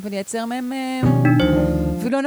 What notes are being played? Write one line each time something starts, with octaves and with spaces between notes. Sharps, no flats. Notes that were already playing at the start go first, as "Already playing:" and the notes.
B2 D#3 F3 G3 C#4
D4 D#4
D2 D#3 F3 C5
F3 D4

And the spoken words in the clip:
ולייצר מהם אה, וילון